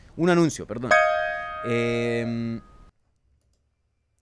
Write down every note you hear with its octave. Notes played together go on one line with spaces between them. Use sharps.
D#5 F5 D#6 G6 G#6 C#7